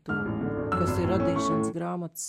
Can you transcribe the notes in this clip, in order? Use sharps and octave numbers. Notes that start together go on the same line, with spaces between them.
G#2 F6
A1
D3
G#1
F#2 E6
G#1
A2
C#4
A3 C#6
A2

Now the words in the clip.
to, kas ir radīšanas grāmatas